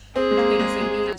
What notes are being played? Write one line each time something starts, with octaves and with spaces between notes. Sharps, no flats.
C4 G#4
G#3
A#3
G#3
G#3